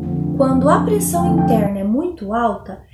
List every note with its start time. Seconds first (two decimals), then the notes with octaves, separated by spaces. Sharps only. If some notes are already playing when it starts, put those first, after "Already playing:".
Already playing: F2 D3 F3 A3
0.47 F2 D3 A3
1.15 F2 D3 A3 G5
1.38 G5